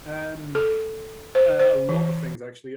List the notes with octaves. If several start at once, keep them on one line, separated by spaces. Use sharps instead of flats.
A4
C5
C5
E3